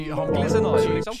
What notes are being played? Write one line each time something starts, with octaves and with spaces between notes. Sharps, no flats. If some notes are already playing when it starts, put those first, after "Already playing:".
C#5
G1 F#2 D3 F3 A3 A#4 C5
A#4
A4 B4
A4 B4
A4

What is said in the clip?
han var scenario, typ liksom.